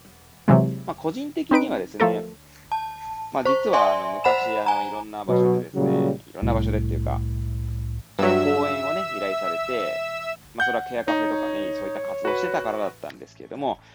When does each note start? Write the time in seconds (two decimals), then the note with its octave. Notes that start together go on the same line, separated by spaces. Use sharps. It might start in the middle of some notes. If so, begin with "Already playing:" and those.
0.48 C3 E3 F#3 G#3
1.51 C4 D#4 B4 D7
2.00 F3 A3 A4 A#4
2.72 A5
3.45 C5 C#6
3.73 D5 E5 G#5 C6
4.24 C5 F#5 B5 E7
4.66 G#5 A#5
5.28 B2 F#3
5.75 A#2 C#3 F#3 G3
6.42 C2 A2
8.19 G2 F#3 E5 E6
10.60 F#5 G6
11.08 D#4 C#5
12.25 F#4 B4